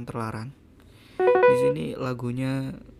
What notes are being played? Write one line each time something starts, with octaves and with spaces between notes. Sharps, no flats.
F#4
B4
F#4
B4